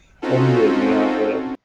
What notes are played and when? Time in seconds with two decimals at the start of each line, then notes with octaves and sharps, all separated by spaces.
0.22 C4 C#4 D#4 F4 F#4 A4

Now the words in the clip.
omgivningar. Eh,